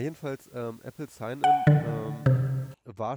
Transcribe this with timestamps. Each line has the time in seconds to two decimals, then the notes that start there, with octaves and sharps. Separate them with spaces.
1.44 F#5
1.67 D3
2.26 C3